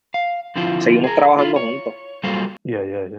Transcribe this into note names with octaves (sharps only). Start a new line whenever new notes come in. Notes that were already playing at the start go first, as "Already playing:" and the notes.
F5
D3 F3 C4 E4 F4
G#4 A#4
E4 F4
C#5
F#3 G3 A#3 F4 A4 C5